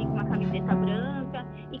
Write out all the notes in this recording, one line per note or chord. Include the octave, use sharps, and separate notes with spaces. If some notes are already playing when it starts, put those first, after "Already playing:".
Already playing: D2 C3 E3
D2
F#3
F#3
F#3